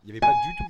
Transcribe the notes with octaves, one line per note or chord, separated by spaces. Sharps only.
G#5